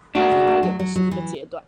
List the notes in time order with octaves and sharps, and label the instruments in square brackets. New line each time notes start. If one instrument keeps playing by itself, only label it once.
[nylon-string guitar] A3 [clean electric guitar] D4 F#4
[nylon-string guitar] C#3
A3
F#3
F#3
F#3
E3